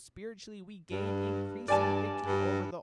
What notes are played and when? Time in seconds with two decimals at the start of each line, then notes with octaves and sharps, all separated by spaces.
0.91 G2
1.68 G2 D5 G#5 A5
2.26 G2